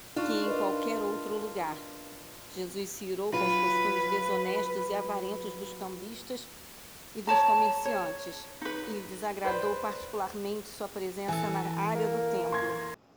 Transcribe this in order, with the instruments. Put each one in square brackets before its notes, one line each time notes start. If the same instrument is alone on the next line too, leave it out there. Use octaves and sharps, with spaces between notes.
[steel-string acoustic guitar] D4 F4 [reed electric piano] D#4 C#6
[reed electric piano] A#4 B4 D#5
[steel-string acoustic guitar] F#3 F4 [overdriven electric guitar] B4
[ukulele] C#5 A5 A#5
C#5
D#4 B4
[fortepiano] B4 C5 D5 B5
[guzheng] E3 A4 [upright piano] G#5
[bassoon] A#3
[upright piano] C6 G#6 A#6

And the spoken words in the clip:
que em qualquer outro lugar. Jesus se irou com os costumes desonestos e avarentos dos cambistas e dos comerciantes e desagradou particularmente sua presença na área do templo.